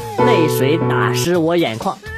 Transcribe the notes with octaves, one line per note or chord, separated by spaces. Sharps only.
B2 A4 B4
B2